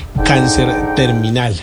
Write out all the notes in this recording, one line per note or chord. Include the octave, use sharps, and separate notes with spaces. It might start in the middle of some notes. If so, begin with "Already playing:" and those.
G#2 D3 D#4 G5